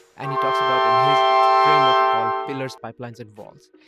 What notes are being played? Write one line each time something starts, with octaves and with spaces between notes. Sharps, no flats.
G4 A4 E5 C6